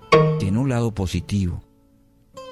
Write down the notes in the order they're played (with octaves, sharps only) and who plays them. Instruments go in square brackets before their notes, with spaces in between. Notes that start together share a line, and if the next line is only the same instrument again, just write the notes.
[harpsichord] D#3 A#4 A#5 C#6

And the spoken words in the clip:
tiene un lado positivo.